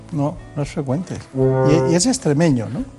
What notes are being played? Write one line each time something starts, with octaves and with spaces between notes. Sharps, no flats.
C3